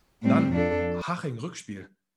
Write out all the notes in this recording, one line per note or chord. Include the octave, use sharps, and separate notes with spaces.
A2 G3 C4
F2 F3 D4 A4